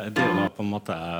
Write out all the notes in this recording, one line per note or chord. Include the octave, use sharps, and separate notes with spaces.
G2 F3 F4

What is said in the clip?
det, er jo da på en måte